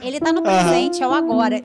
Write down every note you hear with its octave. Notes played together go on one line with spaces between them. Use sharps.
E4
F4
E4
B3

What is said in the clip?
Ele tá no presente, é o agora.